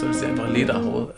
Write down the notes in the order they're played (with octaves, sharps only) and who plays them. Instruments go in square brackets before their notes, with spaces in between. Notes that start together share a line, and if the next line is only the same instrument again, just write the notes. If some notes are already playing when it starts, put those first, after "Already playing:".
Already playing: [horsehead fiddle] D#4
[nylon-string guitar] C4
C4
C4
A#3
G#3
A#3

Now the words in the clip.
sollte sie einfach Ledermaus